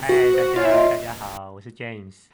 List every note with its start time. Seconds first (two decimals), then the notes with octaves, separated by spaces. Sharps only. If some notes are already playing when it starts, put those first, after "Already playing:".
0.09 F#4 B4
0.33 C5
0.56 F4 C#5
0.64 E4 E5
0.71 F4 D#5